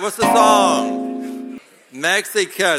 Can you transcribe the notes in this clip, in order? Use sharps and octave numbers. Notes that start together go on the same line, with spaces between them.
G#3 A#3 C4 D4 F4 F#4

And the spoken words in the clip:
What's the song? Mexico.